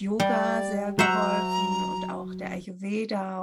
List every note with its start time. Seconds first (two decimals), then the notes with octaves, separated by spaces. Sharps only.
0.20 G3 D5
0.99 F#3 C5 E5 F#5 A#5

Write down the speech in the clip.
Yoga sehr geholfen und auch der Ayurveda